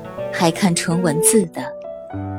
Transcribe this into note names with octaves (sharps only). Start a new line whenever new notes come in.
F#3
G3
F3
F4
F#2
A#3
A4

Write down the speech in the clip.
还看纯文字的。